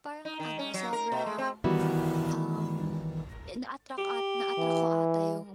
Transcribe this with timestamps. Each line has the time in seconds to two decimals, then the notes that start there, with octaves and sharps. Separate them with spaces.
0.25 D#4
0.40 D#3
0.59 C#4
0.74 F#3
0.93 A#4
1.12 B2
1.26 G#3
1.38 C4
1.64 D#3 E3 G3 B3 E4 F#4
3.98 G4
4.59 E3